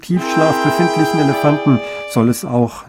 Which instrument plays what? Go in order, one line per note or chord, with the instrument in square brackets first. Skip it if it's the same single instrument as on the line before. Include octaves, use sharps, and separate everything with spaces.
[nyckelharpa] C4 A#4 [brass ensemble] E4 G5 [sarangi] G#4
[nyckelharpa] D5